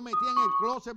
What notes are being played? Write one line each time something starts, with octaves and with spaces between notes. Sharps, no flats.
D#6
C#6